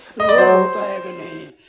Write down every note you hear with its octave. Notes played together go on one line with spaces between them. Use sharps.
D#5
D5
F#3 C5